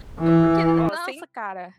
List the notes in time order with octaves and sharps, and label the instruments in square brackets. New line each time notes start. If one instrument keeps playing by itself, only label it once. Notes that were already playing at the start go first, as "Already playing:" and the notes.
[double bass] E3